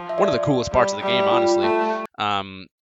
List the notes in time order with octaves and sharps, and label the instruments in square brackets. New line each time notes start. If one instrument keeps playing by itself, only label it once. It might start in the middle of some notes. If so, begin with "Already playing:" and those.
Already playing: [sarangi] F3
[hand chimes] E5
D5
E5
[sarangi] G3
G3
[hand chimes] F4
[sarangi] A3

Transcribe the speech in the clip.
one of the coolest parts of the game, honestly. Um,